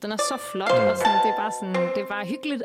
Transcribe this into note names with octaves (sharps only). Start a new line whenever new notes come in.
D5
C5 F5
B2 A5
C4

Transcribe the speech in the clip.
Den er så flot, mm. og sådan, det er bare sådan, det er bare hyggeligt.